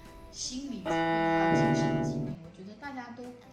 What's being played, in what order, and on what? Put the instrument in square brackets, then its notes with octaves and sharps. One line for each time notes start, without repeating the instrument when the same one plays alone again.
[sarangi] E3
[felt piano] D#2 B2 D3